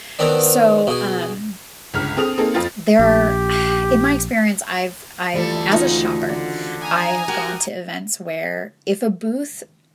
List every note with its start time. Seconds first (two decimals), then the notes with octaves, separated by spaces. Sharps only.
0.19 D#3 B3 C4 D4
0.87 B2 G#4
1.94 G1 C#2 F6
2.17 C4 G#4 A4 D#6 F7
2.38 A#3 C4 D#4 G#4 A4
2.54 F2 C4 F4 A6
2.99 A#1 G4
5.35 D2 E3 G3 F4 A4
5.72 C#3 F3 D#4 F#4
6.29 D3
6.82 G#5 A#5 D#6
7.28 F#4 G4 A#4